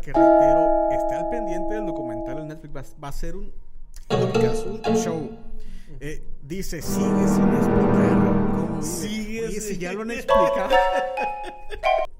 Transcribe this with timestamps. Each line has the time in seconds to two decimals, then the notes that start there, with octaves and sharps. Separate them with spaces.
0.14 E4 D#5 E5 G#5
4.11 F2 B2 D#3 G#3 F#4 C#5
4.35 A#3 C4 F4 A4 A#4
4.84 A#1 A3 F4 G#5
6.81 A1 E2 A#2 D#3 G3 A3
10.29 C5 C#5 E5 A5 B5 C#6
10.70 C5 C#5 F#5 A#5 E6 A6
11.17 G#5
11.83 D#5 E5 F#5 G5 C6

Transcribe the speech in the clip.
que reitero, esté al pendiente del documental en Netflix, va, va a ser un, un caso. un show. Eh, dice, sigue sin explicar cómo vive. Sigue Oye, si ya lo han explicado.